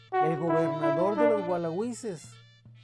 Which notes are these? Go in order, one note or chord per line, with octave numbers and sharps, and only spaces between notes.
F#4
E4
E4
D4